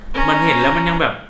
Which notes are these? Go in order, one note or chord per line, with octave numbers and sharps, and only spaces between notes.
C#4 A#5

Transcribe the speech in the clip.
มันเห็นแล้วมันยังแบบ